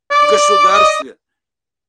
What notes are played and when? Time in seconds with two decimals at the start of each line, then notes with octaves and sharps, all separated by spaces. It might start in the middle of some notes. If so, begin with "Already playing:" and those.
0.11 D5
0.74 D#5